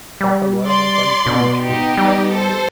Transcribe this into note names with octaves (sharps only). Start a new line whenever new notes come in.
G3
D5 C6
B2
B3 D#4 G4
G3
A4 C5